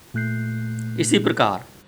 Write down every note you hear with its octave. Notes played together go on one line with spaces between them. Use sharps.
A#2 A3 F#6 G6 C7